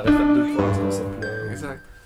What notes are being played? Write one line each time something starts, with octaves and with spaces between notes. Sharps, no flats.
D4
G2
G6